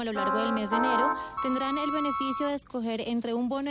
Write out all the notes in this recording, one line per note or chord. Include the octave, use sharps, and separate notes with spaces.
C4 C#4 C5
C4 D#4 F4 A4
C#6 E6